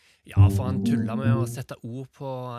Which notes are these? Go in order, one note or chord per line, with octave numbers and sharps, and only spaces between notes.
G2
G2
A#2
A2
A#2